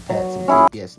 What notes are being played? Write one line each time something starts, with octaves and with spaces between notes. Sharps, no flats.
F#3
C#4 E4 G#4